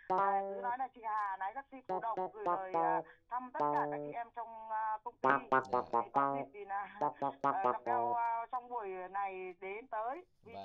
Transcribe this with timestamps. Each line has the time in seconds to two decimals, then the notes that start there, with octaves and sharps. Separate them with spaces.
0.10 F#3
0.18 G3
1.89 F#3
2.17 F#3
2.46 F3
2.74 E3
3.60 D3
5.24 C3
5.29 C#3
5.52 C3
5.73 B2
5.93 A#2
6.16 C#3
7.01 D3
7.22 C#3
7.44 C#3
7.64 B2
7.87 A#2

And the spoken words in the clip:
là cứ nói là chị Hà lái taxi Phú Đồng gửi lời uh, thăm tất cả các chị em trong uh, công ty. Dạ. Có dịp thì là uh, gặp nhau uh, trong buổi này đến tới vì và...